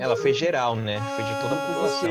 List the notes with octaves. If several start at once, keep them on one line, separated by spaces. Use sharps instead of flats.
A#4
G#4
C#4
G#4